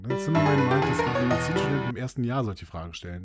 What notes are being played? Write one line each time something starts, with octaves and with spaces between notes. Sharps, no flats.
G3
G2 E5
G#4
G2 B4
G4
E2 G#4
A#4
B2
C#5
E2 D#5
G3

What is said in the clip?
Ne? Zimmerman meint, dass Medizinstudenten im ersten Jahr solche Fragen stellen.